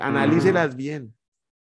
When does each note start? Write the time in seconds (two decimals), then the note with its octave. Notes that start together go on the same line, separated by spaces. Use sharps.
0.09 A#2
0.18 A2
0.28 A#2
0.37 C#3
0.46 A2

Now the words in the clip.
Analícelas bien.